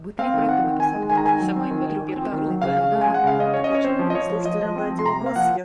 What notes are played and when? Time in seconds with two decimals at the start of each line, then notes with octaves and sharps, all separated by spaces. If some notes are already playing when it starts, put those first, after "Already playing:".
0.19 C4 F5
0.34 D#3
0.49 C4 F#5
0.64 D#3
0.79 D#3 G#5
0.95 G#3
1.10 D#3 G#5
1.17 A#5
1.25 D#3 G#5
1.40 F#3
1.56 C4
1.71 D#3
1.86 D#3
2.02 D#3
2.16 C4
2.32 D#3
2.47 F#3
2.62 C#3 F5
2.78 C#4
2.93 G#3
3.01 G#5
3.08 G#3
3.14 F#5
3.24 C#3 F5
3.39 C#4 D#5
3.54 C#4 C#5
3.64 D#5
3.69 C#4
3.75 C#5
3.84 C4 C5
3.99 F3
4.10 D#5
4.14 F3 C#5
4.30 F3
4.44 F3 D#5
4.61 F3
4.76 C4
4.90 F3
4.99 C6
5.05 C3 A#5
5.22 A#3 F5
5.36 F3 F#5